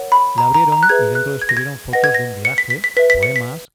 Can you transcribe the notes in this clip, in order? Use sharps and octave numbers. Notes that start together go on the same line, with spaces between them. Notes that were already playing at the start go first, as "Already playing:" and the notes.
Already playing: A#4 C#5 F#5
B5
A#5
A#5
A#5
F#6
G#4 B4 E5 G#6
F#6
G#6
A#6
G#6
B4 D#5 F#5 A#6
G#6
A#6
C#7
B6
B6
B6
B4 E5 B6
B6
C#7
B6